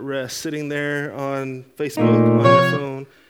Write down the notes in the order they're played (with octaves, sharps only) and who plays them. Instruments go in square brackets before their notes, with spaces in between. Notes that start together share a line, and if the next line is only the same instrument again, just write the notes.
[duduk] A#2 [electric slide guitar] A3 A#3 D#4
[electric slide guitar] C3 F3 [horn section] C#5